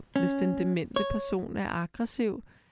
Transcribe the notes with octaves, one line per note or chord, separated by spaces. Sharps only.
C#4
C#5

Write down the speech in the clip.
hvis den demente person er aggressiv,